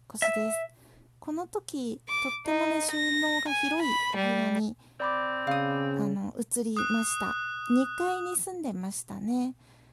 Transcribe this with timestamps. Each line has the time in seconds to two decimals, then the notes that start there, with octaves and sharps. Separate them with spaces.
0.22 E5
2.08 D6
2.46 D#4
2.89 A#6
3.48 G#5
3.81 B5
4.16 G3
5.00 C4 D5 B5 D6
5.47 C#3 F5 D#6
6.77 D#6 F#6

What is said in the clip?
越しです。この時とってもね収納が広いお部屋にあの移りました。2階に住んでましたね。